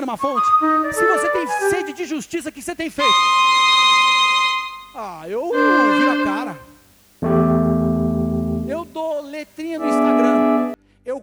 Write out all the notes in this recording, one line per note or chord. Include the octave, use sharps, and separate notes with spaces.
C#6
D#6
D#4
D5
A4
D5
B4
G#5
G4
C6 D#6
D4 C5
E2 A3 G4
B3 D4 G#4 D5 E5